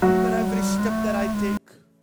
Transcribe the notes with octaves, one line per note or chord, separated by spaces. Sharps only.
F#3 A3 F#4
G3
G#3
A3
G#3